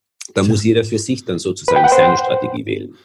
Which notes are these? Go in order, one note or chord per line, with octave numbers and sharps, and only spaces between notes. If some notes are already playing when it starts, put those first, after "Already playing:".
B4
G5
F#5
C5